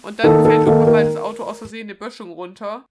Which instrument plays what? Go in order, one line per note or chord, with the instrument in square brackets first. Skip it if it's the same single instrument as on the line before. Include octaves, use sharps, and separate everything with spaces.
[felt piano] D#3 A#3 D#4 A4
A4
D#3 A#3 D#4 A4
A#4